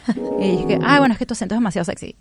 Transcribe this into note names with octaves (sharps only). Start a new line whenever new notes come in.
A#3 B3 C#4 D#4 G#4 A#4
A#3 D4 G#4
E3 A3 F#4
C#3 E3 C4
D#3 A#3
C4